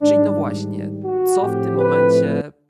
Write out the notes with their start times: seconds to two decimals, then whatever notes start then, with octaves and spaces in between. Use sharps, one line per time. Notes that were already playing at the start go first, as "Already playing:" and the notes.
Already playing: G#2 D#3 G3 D4
1.02 F#4
1.40 A2 F3 A3 C4 G4
1.78 B4